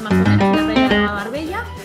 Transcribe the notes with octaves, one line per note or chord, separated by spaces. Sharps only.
F#2
G#2
G3
D#4
C4
G#3